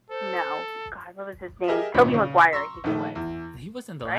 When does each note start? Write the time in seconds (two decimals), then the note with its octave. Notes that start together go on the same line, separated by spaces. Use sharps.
0.10 A4 C5
1.68 G4 G#4 A#4 D#5 E5
1.94 G#1 D2 A#2 C#3 B5
2.14 C#3
2.53 A#5 C6 C#6 E6
2.84 A#1 D#3 A3
3.15 E2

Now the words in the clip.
no, God, what was his name? Tobey Maguire, I think it was. he wasn't the Right?